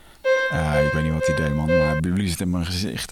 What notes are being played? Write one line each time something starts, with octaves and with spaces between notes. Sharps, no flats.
C5
C5
C5
C5